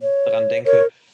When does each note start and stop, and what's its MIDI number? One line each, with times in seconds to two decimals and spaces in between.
0.02 0.59 73
0.66 0.88 70
0.66 0.82 73